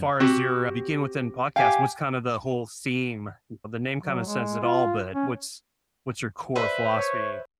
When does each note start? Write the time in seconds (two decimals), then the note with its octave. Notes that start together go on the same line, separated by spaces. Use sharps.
0.20 C4 F#4 G4
1.56 G4 E5 F5 G5 G#5
4.03 F#3
4.27 G#3
4.63 F4
5.14 C#4
6.55 B4 C5 E5
6.96 C#5